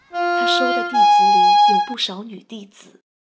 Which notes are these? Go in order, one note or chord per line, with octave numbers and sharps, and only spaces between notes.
F4
G#5